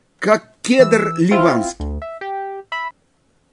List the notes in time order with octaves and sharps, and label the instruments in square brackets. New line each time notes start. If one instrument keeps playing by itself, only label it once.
[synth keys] E3 E6
C4 E4 F4
D2
E5
G4
E5 B5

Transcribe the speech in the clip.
как кедр ливанский.